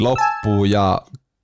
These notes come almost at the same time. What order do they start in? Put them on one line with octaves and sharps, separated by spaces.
E6 A5 G#5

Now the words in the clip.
loppuu ja